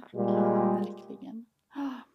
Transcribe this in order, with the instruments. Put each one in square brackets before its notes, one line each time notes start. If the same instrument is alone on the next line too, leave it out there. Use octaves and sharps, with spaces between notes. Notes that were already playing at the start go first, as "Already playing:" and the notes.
[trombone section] A#2 G3 G#3